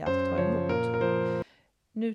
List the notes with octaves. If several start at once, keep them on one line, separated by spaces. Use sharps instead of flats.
F#2 C5
C#3 F3 C#5
A#2 A#4
A#4
F3 C5